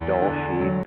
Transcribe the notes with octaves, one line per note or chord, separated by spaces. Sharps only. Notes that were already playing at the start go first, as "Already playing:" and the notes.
Already playing: E2
D3
F#3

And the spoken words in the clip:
Dall sheep